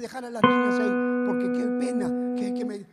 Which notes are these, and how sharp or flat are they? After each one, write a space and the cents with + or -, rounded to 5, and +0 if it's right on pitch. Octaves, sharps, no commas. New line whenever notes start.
B3 +0 C6 +0